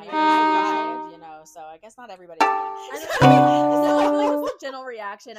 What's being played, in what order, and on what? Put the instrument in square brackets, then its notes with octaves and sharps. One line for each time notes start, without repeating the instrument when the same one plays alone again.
[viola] D#4 G4
[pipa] G4 A4
[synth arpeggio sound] C#3 C4 [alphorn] D4 [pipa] F#4 B4